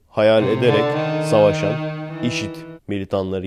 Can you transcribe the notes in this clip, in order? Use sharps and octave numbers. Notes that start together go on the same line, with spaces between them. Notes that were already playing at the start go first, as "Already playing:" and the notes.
C3
D3
D#3
E3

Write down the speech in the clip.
hayal ederek savaşan işit militanları